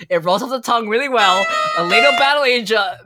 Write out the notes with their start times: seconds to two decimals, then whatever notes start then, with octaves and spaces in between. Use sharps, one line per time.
1.18 E5
1.50 D#5
1.90 F5